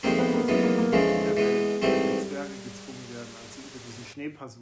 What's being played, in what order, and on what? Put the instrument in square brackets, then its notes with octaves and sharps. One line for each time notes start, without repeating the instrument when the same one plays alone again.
[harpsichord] F2 C3 D#3 G#3 C4 [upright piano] A#3
[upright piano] B3
A#3
[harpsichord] B1 A2 E3 G#3
[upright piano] A#3
A#3
[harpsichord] E2 C#3 F3 A3 [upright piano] G#3
[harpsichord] E3 G#3 B3
[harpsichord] G#2 E3 A3 C4 [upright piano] G3